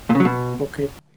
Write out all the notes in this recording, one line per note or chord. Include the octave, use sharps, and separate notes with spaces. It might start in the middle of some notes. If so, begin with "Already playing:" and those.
A#2
C#3
F#3
B2